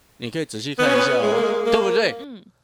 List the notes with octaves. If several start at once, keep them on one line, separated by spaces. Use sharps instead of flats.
B3
C#4
B3
G#3
A#3
G#3
A#3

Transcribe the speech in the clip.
你可以仔细看一下哦，对不对？嗯，